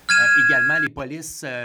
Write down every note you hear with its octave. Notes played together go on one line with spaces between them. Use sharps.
F6 G#6 D#7 E7